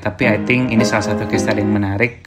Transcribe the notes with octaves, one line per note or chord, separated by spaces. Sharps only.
G#2 D#3 G#3
A2 G#3 D#4 G#4 C5
G#2 F#3 C4 E4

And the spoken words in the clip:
Tapi I think ini salah satu case study yang menarik.